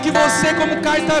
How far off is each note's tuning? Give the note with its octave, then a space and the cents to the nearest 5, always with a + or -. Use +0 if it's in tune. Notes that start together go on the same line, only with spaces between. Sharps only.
A3 +30